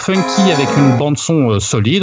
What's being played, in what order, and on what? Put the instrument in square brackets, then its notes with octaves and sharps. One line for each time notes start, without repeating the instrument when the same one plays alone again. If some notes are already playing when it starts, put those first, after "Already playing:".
[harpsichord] C4 E4 F4 G#4
F#4 G#4 C5 F5 A5
C#4 D4 G4 B4 C#5 A5
G2 F3 A3 C#4
C3 F#3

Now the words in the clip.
funky avec une bande-son euh, solide.